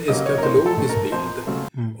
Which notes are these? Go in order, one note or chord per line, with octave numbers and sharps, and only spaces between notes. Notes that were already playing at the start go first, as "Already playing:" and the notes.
C#3 F#3 A#3 D#5
C#5
A#4
A2 C5
A4
A3
A#4
F2 C5
C#3 F#3 A3